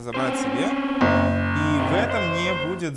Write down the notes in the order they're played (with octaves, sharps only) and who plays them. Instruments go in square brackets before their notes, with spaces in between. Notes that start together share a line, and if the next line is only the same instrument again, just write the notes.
[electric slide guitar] C4 C#4 C5
[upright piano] F#1
[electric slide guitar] C3 D#3
C5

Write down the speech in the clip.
забрать себе. И в этом не будет